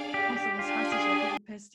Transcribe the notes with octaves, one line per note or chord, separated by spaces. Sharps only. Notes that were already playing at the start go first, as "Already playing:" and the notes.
Already playing: D4 G#4 D5 F5
G4
G4
D4 F4 G4 D5 G#5
G#4